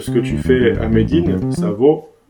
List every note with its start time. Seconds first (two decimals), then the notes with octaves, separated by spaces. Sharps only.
0.07 C3
0.30 D2
0.45 E2
0.61 G2
0.75 D#1
0.92 A1
1.12 F2
1.26 F#2
1.42 C3
1.57 F3